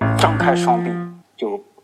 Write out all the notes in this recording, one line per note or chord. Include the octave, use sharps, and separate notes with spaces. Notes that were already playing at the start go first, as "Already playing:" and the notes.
A1
F3